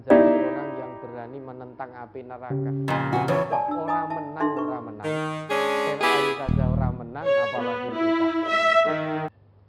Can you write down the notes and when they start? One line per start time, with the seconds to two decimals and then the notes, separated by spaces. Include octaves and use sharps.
0.10 D#4 E4 G4 D5
2.50 C#3 C#4 G4
2.88 F2 A#2
3.13 C4 F#4 G#5
3.28 E2 E3 C#5
3.50 A#4 D5 G#5 A5
3.68 D4 E6
3.88 D#5 G#5 A#5 B5 D#6
4.10 E5 A5
4.40 D4 D#4 A4 E5 C6
4.57 B4 C#6
5.03 D#3
5.49 G#3 C#4 D4 G#4
6.01 B3 E4 G4 G#4
6.49 D#1
7.26 C#5
7.61 B3
7.95 E4
8.48 E5
8.86 D#3